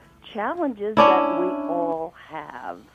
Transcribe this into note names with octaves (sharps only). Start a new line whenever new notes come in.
C#4 D4 E4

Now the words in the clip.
challenges that we all have.